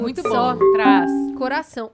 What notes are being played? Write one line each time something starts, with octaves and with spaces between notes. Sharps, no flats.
A4
G4
C#4
D4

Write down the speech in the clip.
muito Putz, bom. ó. Traz. Coração.